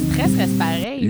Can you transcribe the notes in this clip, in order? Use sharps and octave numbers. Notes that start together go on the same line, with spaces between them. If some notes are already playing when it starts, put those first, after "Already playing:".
Already playing: D2 D3 F3 C4 D#4
A#2 G3 C4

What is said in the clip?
stress reste pareil.